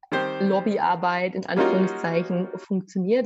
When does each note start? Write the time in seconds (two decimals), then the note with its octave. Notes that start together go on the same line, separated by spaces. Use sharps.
0.12 D#3 G3 C4 G4 C5
1.56 G3 A#3 C#4 D#4 F4 F#4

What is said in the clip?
Lobbyarbeit in Anführungszeichen funktioniert.